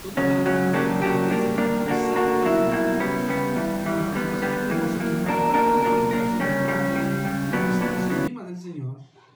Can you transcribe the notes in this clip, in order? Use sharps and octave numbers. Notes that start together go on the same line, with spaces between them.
C#2 C#3 F#3 C#4
C#2 C#3 F#3 C#4
C#3 F#3 A#3 D4 G4
C#3 F#3 A#3 D4 G4
A#2 G3 A#3 D4 A#4
A#2 G3 A#3 D4 A#4
D3 A#3 D4 F#4
D3 A#3 D4 F#4
B1 B2 G3 A#3 E4
B1 B2 G3 A#3 E4
C#3 G3 B3
C#3 G3 B3
G2 E3 G3
G2 E3 G3
D3 G3 B3
D3 G3 B3
F#2 E3 A#3
F#2 E3 A#3
B2 A#3 D4 A#4
B2 A#3 D4 A#4
B1 A#2 A#3 D4 A#4
B1 A#2 A#3 D4 A#4
C#3 G3 C#4
C#3 G3 C#4
C#2 C#3 G3
C#2 C#3 G3
B1 A#2 F#3 B3 D4
B1 A#2 F#3 B3 D4
C#3 E3 B3